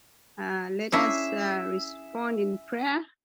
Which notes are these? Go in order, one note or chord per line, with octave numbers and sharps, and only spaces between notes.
C#4 D4 E4 G#4 E5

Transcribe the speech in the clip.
Uh, let us uh, respond in prayer